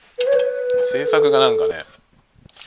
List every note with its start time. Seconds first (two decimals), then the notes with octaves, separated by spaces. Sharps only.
0.18 B4
0.27 C#5
0.36 B4
1.03 B4
1.08 A4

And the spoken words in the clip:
政策がなんかね